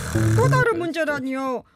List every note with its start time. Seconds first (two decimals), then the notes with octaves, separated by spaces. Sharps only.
0.15 A2
0.43 C#3